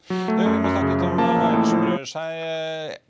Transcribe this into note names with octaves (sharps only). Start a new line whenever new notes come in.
F#3
A3
F#2
F#2
C#3
F3
A#3 A5
A1
A2
F3